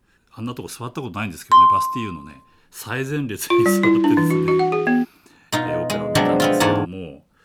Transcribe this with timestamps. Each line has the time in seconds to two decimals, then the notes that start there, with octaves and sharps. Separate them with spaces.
1.52 C6
3.50 F4
3.66 G3
3.83 E4
4.04 D4
4.17 E3
4.31 F#4
4.48 F#4
4.59 F#5
4.72 G#4
4.87 B3
5.52 B2 D#4 F4
5.90 G#3
6.15 B2 F3 F#3 G#3 C4 D4
6.40 B3 C4 F4
6.60 E2 G#2 A#3 F#5 G#5 A5